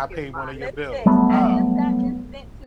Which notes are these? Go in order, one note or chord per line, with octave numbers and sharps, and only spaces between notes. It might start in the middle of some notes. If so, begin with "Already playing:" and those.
F#3 G3 A3 B3